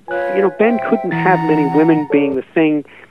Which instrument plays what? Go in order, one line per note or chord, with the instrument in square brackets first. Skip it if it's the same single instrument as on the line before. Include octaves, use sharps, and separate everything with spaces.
[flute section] F4 B4 C#5 [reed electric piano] G#5 F#6
[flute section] C5 E5 G5
[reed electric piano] E3 E4 A6 [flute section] F#5 A#5
[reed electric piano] A4 C#5 D5